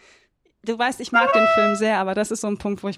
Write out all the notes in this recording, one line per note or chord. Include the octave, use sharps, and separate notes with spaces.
F5
C5
C#5
E5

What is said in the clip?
du weißt, ich mag den Film sehr, aber das ist so ein Punkt, wo ich